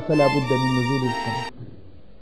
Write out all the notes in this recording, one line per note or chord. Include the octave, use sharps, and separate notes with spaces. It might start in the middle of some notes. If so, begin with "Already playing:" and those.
Already playing: D4 A4
A5 C6
A#5 D6
A#3 E4 A4 G5 A#5